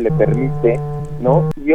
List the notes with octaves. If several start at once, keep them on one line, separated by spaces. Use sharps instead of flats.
D#3
D3
D#3
D3
D#3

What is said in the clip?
le permite, ¿no? Y